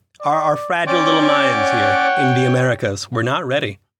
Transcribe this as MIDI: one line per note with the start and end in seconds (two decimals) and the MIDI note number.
0.21 0.70 74
0.87 2.07 61
0.87 2.82 73
0.87 2.07 74
0.87 2.82 79
0.87 1.32 84
0.87 2.07 86
1.55 2.54 78